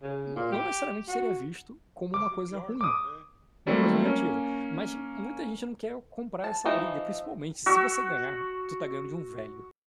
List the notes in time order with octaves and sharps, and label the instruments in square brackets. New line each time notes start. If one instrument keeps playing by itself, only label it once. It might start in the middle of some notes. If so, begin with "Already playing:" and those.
[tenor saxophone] C#3
A#2
G4
F#4
[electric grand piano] D6
D6 D#6
F#3 G3 A3 A#3 C4
A#3 C#4
[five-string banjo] A5
E3 F3 D#4
[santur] F#4 C#6 E6